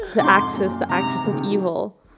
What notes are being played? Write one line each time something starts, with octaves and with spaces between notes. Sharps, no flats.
G#2 C3 C6 D6
F2 G#2
F#2 A#2
G#2 C3 A#5
A#2 C#3
C3 D#3
D#3 F#3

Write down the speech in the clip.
the Axis, the Axis of evil.